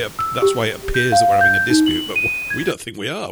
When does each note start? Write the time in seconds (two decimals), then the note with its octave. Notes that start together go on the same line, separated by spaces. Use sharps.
0.19 E6
0.42 G4
0.94 G6
1.12 F5
1.41 G6
1.70 D#4
1.86 F#7
2.16 D#7
2.50 G#6